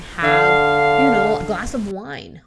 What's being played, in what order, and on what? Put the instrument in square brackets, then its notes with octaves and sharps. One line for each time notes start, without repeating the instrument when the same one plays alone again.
[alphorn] D3 [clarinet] F5